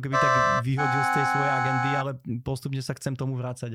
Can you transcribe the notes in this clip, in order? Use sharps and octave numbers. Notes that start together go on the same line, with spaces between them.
C5 D5 E5
C4 F#5 G#5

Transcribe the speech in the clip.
keby tak vyhodil z tej svojej agendy, ale postupne sa chcem tomu vrácať.